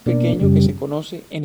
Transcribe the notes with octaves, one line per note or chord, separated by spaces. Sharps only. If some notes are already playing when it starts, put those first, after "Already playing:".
B2 A#3 D4
F#2 C#3 G3